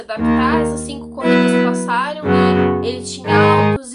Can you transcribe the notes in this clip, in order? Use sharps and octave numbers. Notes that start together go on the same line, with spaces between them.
D#2 D#3 A#3
F#3 B3 E4 B4
F#2 C#3 F#3 B3
G#2 D#3 G#3 D#4 G#4